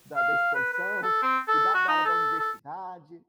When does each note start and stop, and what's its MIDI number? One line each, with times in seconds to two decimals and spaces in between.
0.16 0.51 77
0.54 0.69 71
0.74 1.02 71
1.03 1.19 69
1.22 1.38 60
1.48 1.71 69
1.74 1.85 66
1.88 2.02 63
2.05 2.34 69
2.38 2.50 69